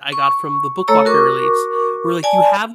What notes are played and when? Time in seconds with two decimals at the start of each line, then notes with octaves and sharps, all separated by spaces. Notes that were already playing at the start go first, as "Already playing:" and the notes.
0.12 C#6
0.88 A3 A4 C#5 A#5 E6
1.05 F#4 A#4 C#6 D6
2.23 D5 G#5 A5